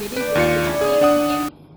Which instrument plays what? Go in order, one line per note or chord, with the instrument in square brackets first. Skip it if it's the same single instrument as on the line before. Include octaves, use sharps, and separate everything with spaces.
[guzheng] D4 G5 [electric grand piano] B4
[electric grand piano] D#2 F4 C#7
[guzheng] C#4 D4 E4
[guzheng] D3 F5 [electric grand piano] G#4 D#6
[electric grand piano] D4 F#5 D#6